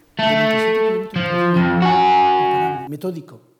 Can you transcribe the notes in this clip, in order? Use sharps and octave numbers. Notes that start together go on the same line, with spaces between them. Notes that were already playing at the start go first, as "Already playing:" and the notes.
A3
F3
F2
F#4 G#5